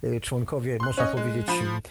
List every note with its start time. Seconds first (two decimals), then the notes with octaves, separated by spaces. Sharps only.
0.80 C6 F#6
0.97 C#4 C#5 D#5
1.17 G#3
1.48 F3 B5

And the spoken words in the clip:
członkowie, można powiedzieć,